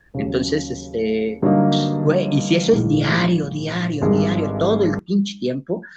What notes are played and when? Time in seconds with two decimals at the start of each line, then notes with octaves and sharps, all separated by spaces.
0.14 D#2 C#3 F#3
1.42 G2 D3 F#3 A#3 D#4
2.72 A#1 G#2 E3 G#3
4.01 G#1 G2 D#3 G#3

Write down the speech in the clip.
Entonces, este, pues, güey, y si eso es diario, diario, diario, todo el pinche tiempo,